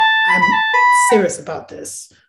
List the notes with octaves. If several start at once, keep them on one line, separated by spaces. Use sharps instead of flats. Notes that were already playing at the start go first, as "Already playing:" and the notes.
Already playing: A5
B5
B5
A5
B5
F#5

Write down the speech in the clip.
I'm serious about this.